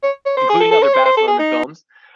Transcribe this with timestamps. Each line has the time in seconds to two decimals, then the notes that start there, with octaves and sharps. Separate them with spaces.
0.03 C#5
0.26 C#5
0.37 C5
0.49 G#4
0.60 A4
0.71 A4
0.82 C#5
0.93 C5
1.06 C5
1.17 A4
1.27 G#4
1.39 D#4